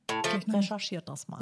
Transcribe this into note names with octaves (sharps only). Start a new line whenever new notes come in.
A2
F3 A3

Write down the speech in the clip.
Vielleicht noch recherchiert das mal.